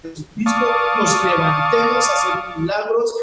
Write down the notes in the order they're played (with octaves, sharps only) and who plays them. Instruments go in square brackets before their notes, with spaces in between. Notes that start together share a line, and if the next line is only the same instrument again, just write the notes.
[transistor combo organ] D5 F5 A5 C#6 D#6